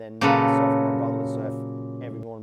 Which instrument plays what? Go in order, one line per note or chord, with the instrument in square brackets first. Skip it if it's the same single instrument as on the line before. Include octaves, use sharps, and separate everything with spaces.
[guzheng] A#2 C#3 F#3 A4 B4